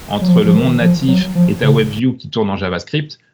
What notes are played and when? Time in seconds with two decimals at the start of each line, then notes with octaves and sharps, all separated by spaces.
0.21 F#3
0.28 F3
0.45 F3
0.55 D#3
0.82 F3
1.08 F#3
1.35 F3
1.63 C#3